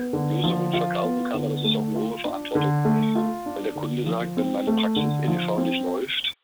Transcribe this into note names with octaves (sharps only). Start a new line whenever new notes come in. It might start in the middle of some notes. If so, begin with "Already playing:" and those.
Already playing: B3
D3
F3
F4
B3
D3
A3
F4
D4
D3
A3
F4
D4
D3
F3
C4
A3
D3
F3
C4